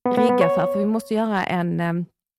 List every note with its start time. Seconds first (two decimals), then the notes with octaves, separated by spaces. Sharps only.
0.06 B3
0.17 B3
0.29 B3
0.41 C#5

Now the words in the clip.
rigga för, för vi måste göra en, em,